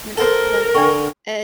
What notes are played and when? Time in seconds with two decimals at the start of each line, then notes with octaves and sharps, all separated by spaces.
0.17 A4 A#4 C5
0.75 D3 D4 G5 C#6